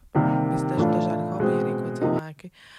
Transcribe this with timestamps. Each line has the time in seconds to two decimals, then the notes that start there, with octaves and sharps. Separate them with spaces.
0.15 C3 D#3 G3 A#3
0.77 A2 E3 A3 D4 F4
1.40 B2 G#3 C4
2.01 C3 F3 A#3 D#4